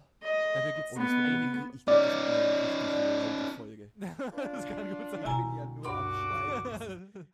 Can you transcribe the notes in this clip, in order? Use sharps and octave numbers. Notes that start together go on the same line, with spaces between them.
D#5
B3
C#4 D#4 D5
D4 F4
C2 B2 G#3 E4 G#5 A#5
D2 G2 A#2 F#4 C6 D6